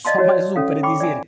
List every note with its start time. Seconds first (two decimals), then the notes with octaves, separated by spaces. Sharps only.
0.05 D5 D#5 F5 A5 C6
0.18 F#4 C#5 D5
0.30 D5
0.56 C#4 A4 F5
0.83 G5 B5 C#6 D6
1.00 D5 E5 G#5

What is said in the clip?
só mais um para dizer